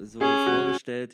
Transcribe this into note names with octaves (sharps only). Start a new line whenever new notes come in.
C#4 G#4
F#4